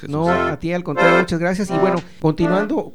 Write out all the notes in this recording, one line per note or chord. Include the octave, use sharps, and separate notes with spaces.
F2 C3 A3 F4 A4
C3 G3 F4 A4 C5
C3 G3 C4
F3 A3 D4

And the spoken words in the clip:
Jesús. No, a ti al contrario, muchas gracias. Y bueno, continuando